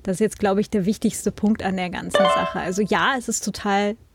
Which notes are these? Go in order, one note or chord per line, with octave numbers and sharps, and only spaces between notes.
D5 E5 F#5 C6